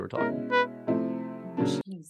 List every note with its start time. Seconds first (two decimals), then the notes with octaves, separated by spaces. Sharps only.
0.17 B2 G#3 C#4 E4 A#4
0.51 B4
0.87 C3 F3 A3 C4 E4
1.57 C#3 F#3 A#3 D4